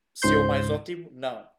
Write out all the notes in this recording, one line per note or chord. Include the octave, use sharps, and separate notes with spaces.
C#2 G#2 C5 C6 G6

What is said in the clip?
Se é o mais ótimo, não.